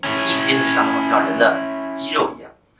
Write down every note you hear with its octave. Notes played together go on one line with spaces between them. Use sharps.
C#4 E4 C#5